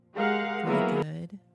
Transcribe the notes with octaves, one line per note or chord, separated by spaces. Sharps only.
G#3 G4 A#4 F5 F#5
F#3 A#3 B3 E4 G#4 A#4